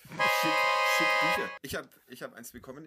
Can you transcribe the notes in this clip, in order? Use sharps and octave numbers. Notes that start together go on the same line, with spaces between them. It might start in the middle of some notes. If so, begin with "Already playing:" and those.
C5 C#5 D#5 G#5 B5 C6